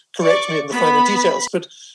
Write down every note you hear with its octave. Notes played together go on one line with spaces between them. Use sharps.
D5 C#6
B3 B5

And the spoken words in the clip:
correct me in the finer details, but